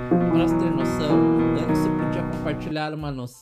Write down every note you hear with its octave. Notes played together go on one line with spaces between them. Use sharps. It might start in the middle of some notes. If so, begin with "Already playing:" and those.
Already playing: B2
F3
B2
E3
F#3
B2
E3 A#3
B2
D#3 F#3
B2